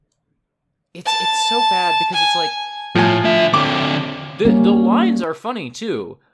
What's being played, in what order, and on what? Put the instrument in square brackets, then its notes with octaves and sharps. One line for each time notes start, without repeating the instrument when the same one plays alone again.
[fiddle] A5
G#5
[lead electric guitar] A2 [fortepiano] F3 G#5
[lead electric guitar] D3 E5
[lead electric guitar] D3 C4 [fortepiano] D6
[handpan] G3 C#4 [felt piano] A#3